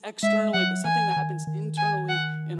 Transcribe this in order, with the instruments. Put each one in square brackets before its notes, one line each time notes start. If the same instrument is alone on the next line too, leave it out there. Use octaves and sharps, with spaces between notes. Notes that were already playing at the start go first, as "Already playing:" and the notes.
[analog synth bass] G#3 [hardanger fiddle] E5
[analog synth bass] F#3 [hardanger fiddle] F#5
[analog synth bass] E3 [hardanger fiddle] G#5
[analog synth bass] D#3
D#3
[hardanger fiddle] G#5
F#5